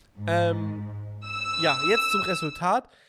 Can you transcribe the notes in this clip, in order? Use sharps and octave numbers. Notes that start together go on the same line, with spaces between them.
G#2
E6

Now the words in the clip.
Ähm, ja, jetzt zum Resultat.